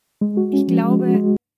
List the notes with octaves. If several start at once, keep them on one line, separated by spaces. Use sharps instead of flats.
G#3
F#4
C#4
F3
G#3
F#4
G#3